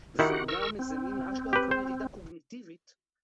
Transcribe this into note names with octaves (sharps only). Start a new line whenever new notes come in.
D#3 E4 F#4 G4 F#5
A#4 C#6 E6
C4
G4 B4
C5